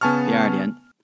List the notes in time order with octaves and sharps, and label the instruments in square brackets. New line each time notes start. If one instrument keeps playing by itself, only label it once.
[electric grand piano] C#3 B3 G#5 A5 C#6 F6